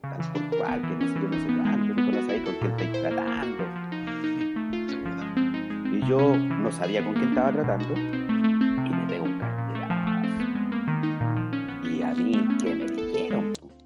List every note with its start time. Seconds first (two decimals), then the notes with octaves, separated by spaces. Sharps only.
0.04 C#3
0.20 E3
0.35 D4
0.52 A#4
0.68 B3
0.83 E3
1.01 C#4
1.16 E3
1.32 D#4
1.49 B3
1.65 G#3
1.81 G#3
1.98 B3
2.13 F#4
2.29 E4
2.46 A4
2.61 A#2
2.78 E4
2.94 C5
3.11 A#3
3.27 A#3
3.43 F#4
3.59 F3
3.76 F3
3.92 D#4
4.07 A#3
4.24 D#4
4.41 D#4
4.56 A3
4.73 F4
4.89 C#4
5.06 F3
5.21 G#3
5.37 C4
5.54 D#4
5.70 G#3
5.85 C4
6.02 C3
6.19 C#4
6.34 C#4
6.50 E3
6.67 E3
6.84 G#4
6.99 B3
7.16 A#3
7.32 D4
7.47 G#3
7.64 B2
7.80 F#4
7.96 D#4
8.13 C4
8.29 A3
8.44 A3
8.61 C4
8.78 C3
8.93 F3
9.09 A#4
9.25 C#4
9.42 A#2
9.58 A#2
9.75 A3
9.90 F3
10.07 A3
10.24 C4
10.40 B3
10.55 G#3
10.72 A#3
10.88 D#3
11.03 D#4
11.21 A#2
11.37 F3
11.53 C#4
11.68 B3
11.85 B3
12.01 B3
12.18 B3
12.34 A3
12.50 C#4
12.66 E4
12.82 B3
12.98 A4
13.14 A4
13.31 G#3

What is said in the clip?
Tal por cual, que no sé qué, no sé cuánto. Dijo, no sabéis con quién estáis tratando. Y yo no sabía con quién estaba tratando y me pega un carterazo. Y a mí, ¿qué me dijeron?